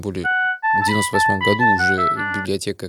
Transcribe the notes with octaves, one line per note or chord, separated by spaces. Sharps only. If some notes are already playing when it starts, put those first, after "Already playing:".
F#5
A5
A5
B5
A5
B5
A5
F#5
E5
D4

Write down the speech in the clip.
более в 98 году уже библиотека